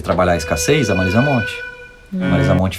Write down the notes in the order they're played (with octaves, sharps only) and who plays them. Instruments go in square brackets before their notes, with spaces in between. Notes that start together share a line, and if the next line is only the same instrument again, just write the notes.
[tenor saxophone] B4
[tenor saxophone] A2 [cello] C#3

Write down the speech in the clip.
trabalhar a escassez? A Marisa Monte. Marisa Monte